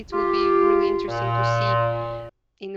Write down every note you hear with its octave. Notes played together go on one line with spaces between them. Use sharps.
F4 G4
A#2